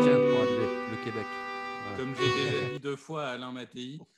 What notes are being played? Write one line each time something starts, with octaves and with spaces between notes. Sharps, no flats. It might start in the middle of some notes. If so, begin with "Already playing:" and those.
Already playing: B3 G4
F#4
G4
F#4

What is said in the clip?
Tiens, le Québec. Comme j'ai déjà dit deux fois à Alain Mattei,